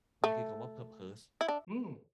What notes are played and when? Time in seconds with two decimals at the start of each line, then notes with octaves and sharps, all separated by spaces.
0.24 A3
1.41 E4
1.48 D4